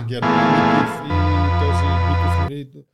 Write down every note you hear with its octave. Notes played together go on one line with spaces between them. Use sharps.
A#2 E3 A3 B3 F4 G#4
F2 B4